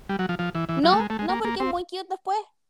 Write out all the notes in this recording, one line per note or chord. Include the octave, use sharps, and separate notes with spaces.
G3
F#3
F3
F3
E3
E3
F#3
A3
G#3
A3
G#3
A#3
A#3
C4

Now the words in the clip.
No, no porque es muy cute después.